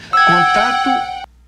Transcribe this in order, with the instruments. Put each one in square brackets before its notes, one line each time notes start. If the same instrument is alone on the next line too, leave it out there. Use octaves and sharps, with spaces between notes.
[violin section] F#5 G5 [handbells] E6 G#6